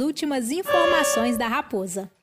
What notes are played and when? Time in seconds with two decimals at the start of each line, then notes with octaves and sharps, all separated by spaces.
0.67 C#5 D5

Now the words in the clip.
últimas informações da Raposa.